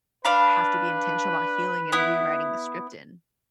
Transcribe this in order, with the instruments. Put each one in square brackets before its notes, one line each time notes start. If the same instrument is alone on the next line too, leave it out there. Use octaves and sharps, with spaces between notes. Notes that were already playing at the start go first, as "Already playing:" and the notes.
[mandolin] D4 F5 B5 [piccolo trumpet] B4
[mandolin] B3 E4